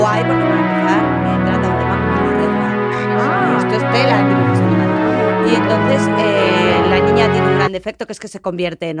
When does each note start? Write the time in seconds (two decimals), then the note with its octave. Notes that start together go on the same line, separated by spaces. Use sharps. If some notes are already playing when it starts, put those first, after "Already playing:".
Already playing: B2 F#3
0.11 E4
0.38 D#4
0.95 E2 B2 F#3 C#4
1.24 B3
1.52 A3
1.80 B3
2.08 B2 G#3 C#4
2.37 B3
3.22 B2 F#3 B3
3.79 C#4
4.08 C#4
4.36 A2 F#3 C#4
4.64 D#4
4.93 A4
5.50 A2 E3 G#3 B4
6.35 A4
6.63 F#2 C#3 F#3 G#4
7.20 F#4